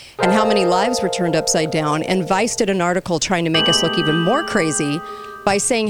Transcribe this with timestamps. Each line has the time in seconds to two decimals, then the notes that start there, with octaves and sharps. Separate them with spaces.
0.19 G#4 A#4 C5 D#5 F5 A5
3.55 G#3 A3 B3 G4 G#4 F#7